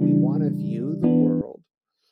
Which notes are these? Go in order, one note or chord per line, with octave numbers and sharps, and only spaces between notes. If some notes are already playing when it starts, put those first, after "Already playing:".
Already playing: C#3 E3 G3 D4
E3 B3 D4